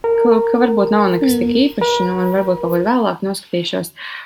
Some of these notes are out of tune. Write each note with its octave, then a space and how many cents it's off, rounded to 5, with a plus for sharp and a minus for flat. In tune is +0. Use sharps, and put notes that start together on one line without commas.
A#4 -20
A#4 +45